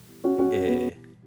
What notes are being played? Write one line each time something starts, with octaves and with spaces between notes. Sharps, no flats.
C#4 F#4
C#4 F#4
B3